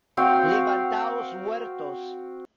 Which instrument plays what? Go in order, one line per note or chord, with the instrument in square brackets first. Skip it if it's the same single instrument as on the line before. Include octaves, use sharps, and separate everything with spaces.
[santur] C4 F#4 F5 G5